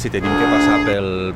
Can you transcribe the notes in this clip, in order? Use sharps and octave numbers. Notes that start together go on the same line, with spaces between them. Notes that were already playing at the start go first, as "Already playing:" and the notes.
D2 A#2 D4 G#4